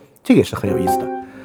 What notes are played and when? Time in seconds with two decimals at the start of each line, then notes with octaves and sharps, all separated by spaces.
0.66 C4 F#4 G4
0.87 G5